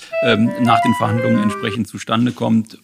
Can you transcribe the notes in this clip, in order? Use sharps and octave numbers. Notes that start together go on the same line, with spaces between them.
E5
G3
F5
B5
E3
C5
G#3
G4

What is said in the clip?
ähm, nach den Verhandlungen entsprechend zustande kommt.